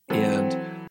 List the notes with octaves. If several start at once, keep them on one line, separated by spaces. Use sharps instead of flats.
E3 F#3 C4 A4